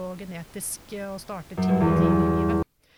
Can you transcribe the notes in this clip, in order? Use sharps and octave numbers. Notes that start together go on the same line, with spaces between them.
F#2
G2
E2